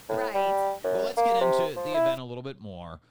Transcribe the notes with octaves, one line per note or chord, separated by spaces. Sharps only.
A2
G3
F#2
A#3
C3
F3
E4